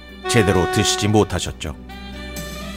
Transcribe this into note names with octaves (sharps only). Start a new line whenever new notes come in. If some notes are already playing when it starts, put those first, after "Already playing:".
F#4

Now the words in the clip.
제대로 드시지 못하셨죠.